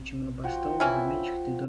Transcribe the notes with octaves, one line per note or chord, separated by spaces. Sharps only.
F3 F#4 G5
E3 C#4 E4